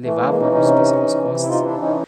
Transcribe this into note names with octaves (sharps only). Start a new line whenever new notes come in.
E3 A3
A3
E3 G#3 A#3
C#4 D#4
C3 C#4 D#4
E3
E3
C3
E4
E3 D#4 F4
D4 E4
E3
C#4 D#4